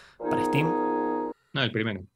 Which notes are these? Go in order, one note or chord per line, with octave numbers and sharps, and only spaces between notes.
A#2 F3 B3 D#4 G#4